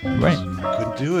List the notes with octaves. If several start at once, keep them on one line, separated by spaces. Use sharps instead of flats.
G1 E2 C4 D6 G6
F#2 D#6
D#4 C#5 D#5 E5 A#5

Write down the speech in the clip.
Right. I couldn't do